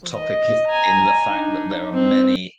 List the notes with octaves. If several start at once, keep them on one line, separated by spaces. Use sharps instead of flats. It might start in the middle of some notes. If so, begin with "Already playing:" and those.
D#5
G#5 A#5
D4 D#4
C4